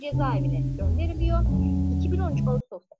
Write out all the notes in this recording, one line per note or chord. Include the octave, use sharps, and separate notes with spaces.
F#1 C3 C#4 D4
G1 E2
A#1 G#2
E2 D3 F#3 C#4
G1 C#3 E3 G#3